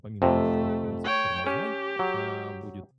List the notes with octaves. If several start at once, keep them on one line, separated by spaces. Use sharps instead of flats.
F2 C3 A3
C#5 G5
C#4 G4
F#3